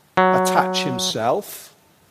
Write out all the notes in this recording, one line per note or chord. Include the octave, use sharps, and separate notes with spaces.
F#3